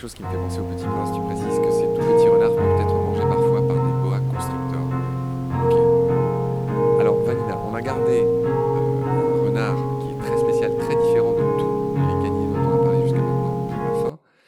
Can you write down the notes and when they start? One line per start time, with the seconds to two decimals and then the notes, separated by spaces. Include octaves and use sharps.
0.22 F#2 F3 C4 F#4
0.80 G#2 F3 G#3 C4 F4
1.40 A#2 G#3 D#4 F#4
1.98 C#3 F3 A#3 D#4
2.57 F#2 C#3 G#3 D#4 F#4
3.15 C3 F#3 A#3
3.74 C3 F#3 C4
4.33 F2 C3 F#3 C4 F#4
4.91 F3 C4 F#4
5.50 F2 C3 F#3 A#3
6.08 C3 F3 G#3 D#4 F#4
6.68 A#2 G#3 D#4
7.26 G#2 F3 G#3
7.85 A#2 F#3 C4 F#4
8.43 C3 F#3 A#3 C#4 G#4
9.02 C3 F#3 A#3 D#4 F#4
9.61 C#3 G#3 C#4
10.19 A#2 G#3 C4
10.78 F3 A#3 C#4
11.37 C#3 G#3 D#4
11.95 F#2 C#3 G#3
12.54 C3 F3 A#3 F4
13.12 C#3 F3 G#3
13.71 A#2 G#3 C#4 F4 G#4